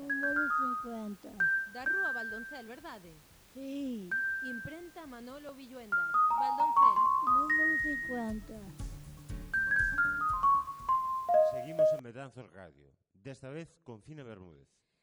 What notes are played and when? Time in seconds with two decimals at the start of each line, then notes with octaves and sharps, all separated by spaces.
0.10 G#6
0.23 G6
0.36 F6
0.50 D#6
1.40 G6
1.86 G6
4.12 G6
5.92 F6
6.14 D#6
6.31 A#5
6.38 G#5
6.60 A#5
6.76 C#6
6.82 C6
6.96 C6
7.05 C#6
7.27 D#6
7.50 A#6
9.54 G6
9.71 G#6
9.76 G6
9.98 F6
10.21 D#6
10.33 C6
10.43 C#6
10.89 C6
11.29 F5
11.34 D#5
11.79 D#5